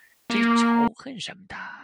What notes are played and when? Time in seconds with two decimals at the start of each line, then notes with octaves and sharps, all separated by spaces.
0.30 A#3